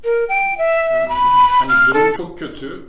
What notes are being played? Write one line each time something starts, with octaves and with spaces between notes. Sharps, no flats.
A#4
G5
E5
B5
F6
A4